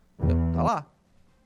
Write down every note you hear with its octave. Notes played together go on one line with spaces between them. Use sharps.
E2